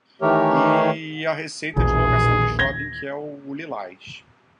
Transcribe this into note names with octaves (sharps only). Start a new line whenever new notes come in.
D#3 E3 A3 G4 A#4 C#5
E1 A#1 D#2 A#2 E3 G#4
G#6 A#6 G7